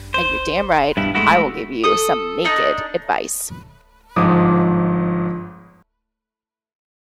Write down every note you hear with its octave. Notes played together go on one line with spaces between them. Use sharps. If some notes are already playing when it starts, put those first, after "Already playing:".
C5
G2 B2 E4
G#3 A3 B3 E4 F#4
A4 D#6
D4 D#4 A5
G1 G#2 F3 D6 D#6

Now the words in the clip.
And you're damn right, I will give you some naked advice.